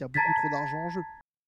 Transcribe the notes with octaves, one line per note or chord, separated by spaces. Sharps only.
A5 A#5 G#6 A6 B6